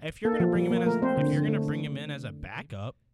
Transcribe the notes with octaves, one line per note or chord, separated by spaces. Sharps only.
A#3 A4
F3
F3
A#3
A3 A#4
C4 C5
D3
D3
A3